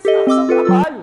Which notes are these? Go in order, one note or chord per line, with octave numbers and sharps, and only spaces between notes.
G4 A4 D#5
C4 D#5 D6 E6
F4 A4 B4
F#3 F4 E6